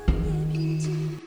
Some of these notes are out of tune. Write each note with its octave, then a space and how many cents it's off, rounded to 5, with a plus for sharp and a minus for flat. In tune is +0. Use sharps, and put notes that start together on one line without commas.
D#3 -5